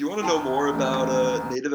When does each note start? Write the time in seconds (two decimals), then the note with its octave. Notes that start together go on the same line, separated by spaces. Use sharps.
0.21 E2 G#2 D#3 E4 G5 A5
0.72 A1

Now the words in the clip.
you want to know more about a Native